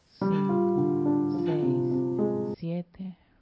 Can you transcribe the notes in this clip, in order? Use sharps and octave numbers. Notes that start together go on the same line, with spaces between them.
G3
F4
D3
D4
F3
C3
C3
G#3